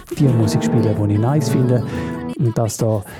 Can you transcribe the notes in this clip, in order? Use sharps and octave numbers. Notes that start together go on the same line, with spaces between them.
C3 D#3 E3 A3 A#3
A#2 C#3 F3 G3 A3
E2 E3 B3